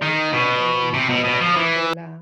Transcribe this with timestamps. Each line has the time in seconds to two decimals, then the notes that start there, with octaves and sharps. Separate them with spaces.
0.02 D#3
0.33 B2
0.94 C3
1.09 B2
1.25 B2
1.41 F3
1.57 E3